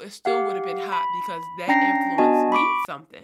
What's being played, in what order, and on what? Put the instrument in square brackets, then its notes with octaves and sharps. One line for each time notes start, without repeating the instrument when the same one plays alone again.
[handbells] G4 F5 F#5
B5
C#4 D4 G5 A#5 A#6 C7
B3 D4 F#4 D#5 G#5 A5
B5 C#6 D6 D7